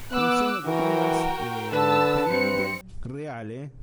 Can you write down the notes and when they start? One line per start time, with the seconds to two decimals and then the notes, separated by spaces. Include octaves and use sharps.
0.12 B3 D6 E6 F#6
0.66 E3 F#4 A#4 G5
1.73 D3 B4 A5 E6
2.28 G2 C4 C#7